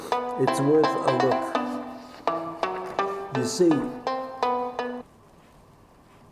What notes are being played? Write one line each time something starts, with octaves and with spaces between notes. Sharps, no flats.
B3
C4 E4
C4 E4
C4 E4
F#4
C4 E4
B3 D4
E3
F#3
G3
A3
B3
C4
B3
B3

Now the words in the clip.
It's worth a look. You see,